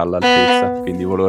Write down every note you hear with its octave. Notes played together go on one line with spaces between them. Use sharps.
B3